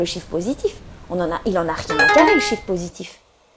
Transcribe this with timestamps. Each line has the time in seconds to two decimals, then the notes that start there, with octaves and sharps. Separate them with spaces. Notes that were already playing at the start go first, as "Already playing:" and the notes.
1.90 A4
1.99 G#5
2.09 G#4
2.18 D#4
2.27 G#4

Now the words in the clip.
le chiffre positif. A, il en a rien à carrer, le chiffre positif.